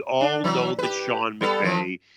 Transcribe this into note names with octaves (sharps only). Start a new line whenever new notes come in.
D4
E3 F#3
G4 B4
G3 B3 A4
E3 F3